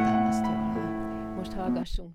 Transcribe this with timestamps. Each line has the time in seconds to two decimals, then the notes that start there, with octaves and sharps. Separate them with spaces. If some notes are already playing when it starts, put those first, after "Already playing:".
Already playing: A2 A3 E4 F#5
0.14 F#5
0.44 B5
0.75 A2 A3 E4
1.66 B2